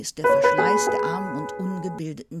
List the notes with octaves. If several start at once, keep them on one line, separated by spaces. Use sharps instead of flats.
B4
C#5
B4
G#4
G#4